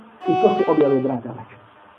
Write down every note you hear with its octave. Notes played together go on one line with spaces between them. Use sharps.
F#4
G4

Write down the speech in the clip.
i poslije objave draga vaća.